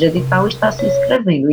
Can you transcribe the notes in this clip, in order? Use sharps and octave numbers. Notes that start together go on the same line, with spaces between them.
C3
C#5